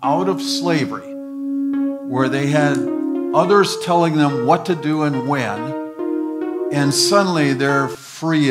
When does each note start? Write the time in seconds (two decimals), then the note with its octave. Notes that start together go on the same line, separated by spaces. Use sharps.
0.04 C#4
1.73 C#4
2.17 D#4
2.59 F4
2.87 D#4
3.15 F4
3.44 A4
3.87 A4
4.29 A#4
4.71 A#4
5.13 A#4
5.56 D#4
5.99 F4
6.41 F#4
6.84 F4
7.69 A4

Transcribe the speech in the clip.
out of slavery where they had others telling them what to do and when, and suddenly they're free